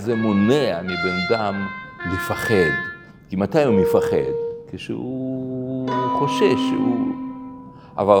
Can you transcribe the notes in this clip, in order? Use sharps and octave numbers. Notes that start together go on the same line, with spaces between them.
C#5
F5
C5
F4
F4
A#4
C4 B4 D#5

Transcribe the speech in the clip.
זה מונע מבן אדם לפחד. כי מתי הוא מפחד? כשהוא חושש שהוא... אבל